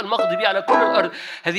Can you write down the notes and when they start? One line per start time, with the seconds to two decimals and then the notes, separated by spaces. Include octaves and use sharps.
0.19 E5
0.68 C3 E3 A3 E4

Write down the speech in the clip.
المقضي به على كل الأرض. هذه